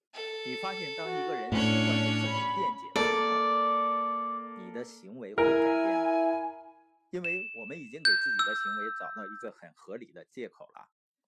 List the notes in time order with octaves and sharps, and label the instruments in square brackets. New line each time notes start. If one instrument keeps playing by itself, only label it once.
[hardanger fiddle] A4
[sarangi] F#4
[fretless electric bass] A2 [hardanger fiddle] C#4 C#5 [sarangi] D4
[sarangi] B5
[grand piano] A#3 A4 [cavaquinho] D5
[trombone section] E4 [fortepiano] A#4 [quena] G#5
[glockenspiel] E7
G6
E6